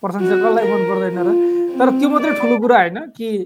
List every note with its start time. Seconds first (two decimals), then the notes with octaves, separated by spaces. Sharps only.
0.20 F#4
0.59 A#4
1.13 F4
1.71 C4
2.20 D5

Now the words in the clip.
प्रशंसा कसलाई मन पर्दैन र। तर त्यो मात्रै ठुलो कुरा होइन कि